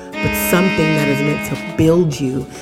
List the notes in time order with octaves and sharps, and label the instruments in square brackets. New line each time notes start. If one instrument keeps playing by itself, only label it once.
[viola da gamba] G#3 D#4